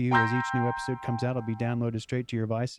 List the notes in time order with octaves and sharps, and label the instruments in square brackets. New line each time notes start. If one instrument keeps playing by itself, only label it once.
[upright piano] G5 A#5 C6 E6 G6 A#6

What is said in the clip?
you as each new episode comes out. It'll be downloaded straight to your device